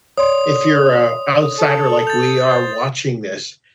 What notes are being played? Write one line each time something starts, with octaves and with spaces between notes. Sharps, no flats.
C#5 D5 C6 D#6
A4
G6 A6 F7
C5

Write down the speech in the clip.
if you're an outsider like we are watching this,